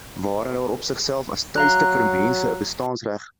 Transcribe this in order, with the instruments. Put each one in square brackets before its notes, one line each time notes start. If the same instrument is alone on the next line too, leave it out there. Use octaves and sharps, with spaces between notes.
[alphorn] F#3 [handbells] F5 A#5 F#6